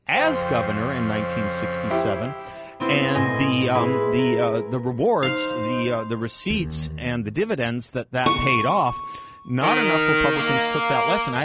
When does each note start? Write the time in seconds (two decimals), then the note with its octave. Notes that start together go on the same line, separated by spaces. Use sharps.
0.14 F2 C#3 C5 G5
0.96 C5
1.90 E4 G4
2.80 B3 C4 E4 C5
3.15 A2 C5 D#5 G#5 A#6
3.75 E4 G#4 B4 C5
4.19 A#4
5.23 D#4 C5 F5
6.50 D#2
8.26 C#6
9.61 D#3
10.36 A#3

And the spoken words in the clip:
as governor in 1967, and the um, the uh, the rewards, the uh, the receipts, and the dividends that that paid off. Not enough Republicans took that lesson. I